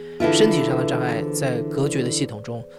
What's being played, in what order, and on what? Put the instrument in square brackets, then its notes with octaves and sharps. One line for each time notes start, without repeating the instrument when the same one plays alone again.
[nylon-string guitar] D3 E3 E4 F4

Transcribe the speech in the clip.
身体上的障碍在隔绝的系统中